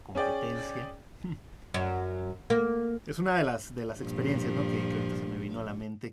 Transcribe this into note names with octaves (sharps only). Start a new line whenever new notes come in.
C#4 G#4 D5 G5
F#2
A#3
G2 A#2 F3